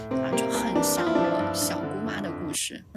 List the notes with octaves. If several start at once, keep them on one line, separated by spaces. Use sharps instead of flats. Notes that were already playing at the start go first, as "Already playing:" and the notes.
Already playing: A2
C3 C4
G3 A#3
C2 A#3
E3 D4
F3 F4
E4
F3 D4
E4
G2
G2
D3
F2
F2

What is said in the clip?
啊，就很像我小姑妈的故事。